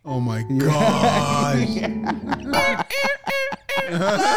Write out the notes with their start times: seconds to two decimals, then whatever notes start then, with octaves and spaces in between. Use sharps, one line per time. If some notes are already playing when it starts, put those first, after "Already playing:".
0.07 F#4 A5
0.84 A#1 G2 A#4 D#5 C#6 F6
1.19 B2 D6 D7
1.55 E1 D2
2.22 C#2
2.53 F5 A5 C6 E6 F#6